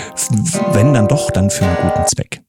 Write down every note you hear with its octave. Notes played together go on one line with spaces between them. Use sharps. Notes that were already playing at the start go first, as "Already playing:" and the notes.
Already playing: F3 C4 D#4
D#3 G3 B3 F4
D#3 G#3 B3 D4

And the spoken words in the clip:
Wenn dann doch, dann für einen guten Zweck.